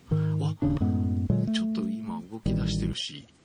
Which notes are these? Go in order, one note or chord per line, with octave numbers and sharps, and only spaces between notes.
G#2 D#3
D#1 D#2 C#3 D4
F#2 A2 G#3 B3
A#2 D3 F#3 G#3
A3
A1 D#3 G3